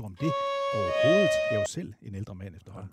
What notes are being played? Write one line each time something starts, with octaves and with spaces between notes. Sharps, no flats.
C#5
D#5